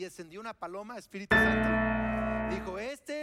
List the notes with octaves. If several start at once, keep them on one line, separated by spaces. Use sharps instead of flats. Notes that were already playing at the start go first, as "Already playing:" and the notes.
B1 A3 E5 A6